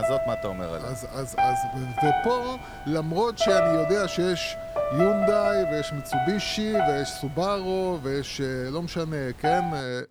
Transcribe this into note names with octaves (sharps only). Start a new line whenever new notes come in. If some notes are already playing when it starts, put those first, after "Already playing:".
E5
G5
G5
F#5
E5
D5
E5
D5
E5
E5
E5
F#5
E5
F#5
F#5
G5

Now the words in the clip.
הזאת, מה אתה אומר עליה? אז, אז, אז, ופה, למרות שאני יודע שיש יונדאי, ויש מיצובישי, ויש סובארו, ויש אה, לא משנה, כן, אה,